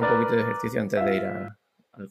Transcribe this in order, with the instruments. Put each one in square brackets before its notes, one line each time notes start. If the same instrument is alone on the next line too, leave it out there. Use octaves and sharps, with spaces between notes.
[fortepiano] A#4 B4 D5
F4 E5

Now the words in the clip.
un poquito de ejercicio antes de ir al